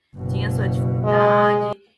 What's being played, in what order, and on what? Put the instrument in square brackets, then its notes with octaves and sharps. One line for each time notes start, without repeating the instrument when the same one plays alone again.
[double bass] F#1 B2
[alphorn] G#3